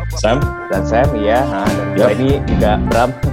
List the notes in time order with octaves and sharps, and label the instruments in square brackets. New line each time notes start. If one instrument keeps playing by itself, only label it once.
[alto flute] F4
D4
[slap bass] G2 C3
F1 B1 G2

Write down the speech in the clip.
Sam dan Sam, iya. Nah, dan gua Yap. ini juga Bram.